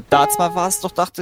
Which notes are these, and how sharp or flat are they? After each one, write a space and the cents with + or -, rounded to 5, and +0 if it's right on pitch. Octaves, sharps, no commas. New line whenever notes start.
G#4 +5